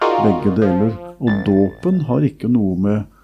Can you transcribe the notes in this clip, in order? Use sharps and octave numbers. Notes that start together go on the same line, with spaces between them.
D#4 F4 F#4 G#4 A#4 D5
F3
A1 A6